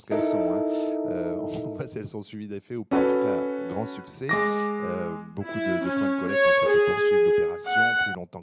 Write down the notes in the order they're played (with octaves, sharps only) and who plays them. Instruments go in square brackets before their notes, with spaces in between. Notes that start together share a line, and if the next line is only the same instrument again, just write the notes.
[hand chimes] D#4 E4 A4 A#4 D#5 E5
[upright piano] C#4 F#4 A4 B4
[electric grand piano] G#3 D6 A#6
[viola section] E4
C#4
C#5
G#4
F#5